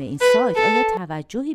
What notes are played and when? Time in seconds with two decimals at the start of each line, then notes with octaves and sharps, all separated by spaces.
0.21 B4
0.56 A4